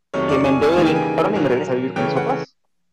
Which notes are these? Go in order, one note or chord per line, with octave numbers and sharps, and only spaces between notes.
F2 C3 D#3 F#3 A3 C#5
D5
G#5
G#5
C#3 E3 G3 A#3 D#4 G#5
G5
G#5
A#2 F#3 A#3
C#3 E3 A3 C#4 G5
F#5